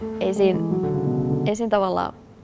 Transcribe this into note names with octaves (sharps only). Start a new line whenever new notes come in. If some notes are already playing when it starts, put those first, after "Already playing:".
A3
G#3
E3
F#3
D3
C#3
B2
C#3
D3